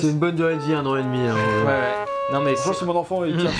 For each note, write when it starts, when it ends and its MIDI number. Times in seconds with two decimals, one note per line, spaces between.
0.51 0.80 69
0.93 1.30 56
1.34 1.63 72
1.66 2.06 56
2.06 2.86 73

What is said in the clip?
C'est une bonne durée de vie, un an et demi. hein, Ouais, ouais. ouais. Non mais c'est- mon enfant, il tient.